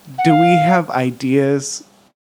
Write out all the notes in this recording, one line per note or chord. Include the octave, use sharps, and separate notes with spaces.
F#5
F5